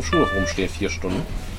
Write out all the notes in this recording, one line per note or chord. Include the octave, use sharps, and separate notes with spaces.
D5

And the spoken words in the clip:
dem Schulhof rumstehen, vier Stunden.